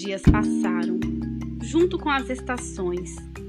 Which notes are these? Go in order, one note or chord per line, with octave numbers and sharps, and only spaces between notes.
A#3 D#4